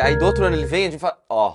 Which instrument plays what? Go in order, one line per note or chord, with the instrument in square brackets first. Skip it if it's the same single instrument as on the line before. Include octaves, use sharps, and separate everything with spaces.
[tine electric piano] C#2 C3 A#4 G#6